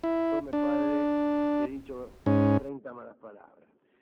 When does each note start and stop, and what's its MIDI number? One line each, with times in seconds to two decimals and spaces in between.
0.04 0.39 64
0.53 1.65 62
2.26 2.57 44
2.26 2.57 61